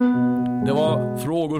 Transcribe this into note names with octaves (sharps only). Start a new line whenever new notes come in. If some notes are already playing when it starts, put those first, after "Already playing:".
Already playing: B3
B2
B2
G#3
B2